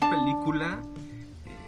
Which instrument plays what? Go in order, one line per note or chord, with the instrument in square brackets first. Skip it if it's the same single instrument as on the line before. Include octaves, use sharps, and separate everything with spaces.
[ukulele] D4 A5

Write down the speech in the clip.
película eh,